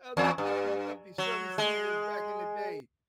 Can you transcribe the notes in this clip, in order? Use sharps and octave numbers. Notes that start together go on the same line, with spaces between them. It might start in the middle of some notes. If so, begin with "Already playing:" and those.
E2
G2
F#3
G#3